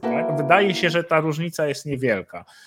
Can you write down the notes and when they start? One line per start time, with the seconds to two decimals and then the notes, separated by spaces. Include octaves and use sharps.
0.03 A#3 E4 F#4 A4 B4 E5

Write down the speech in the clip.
Tak? Wydaje się, że ta różnica jest niewielka.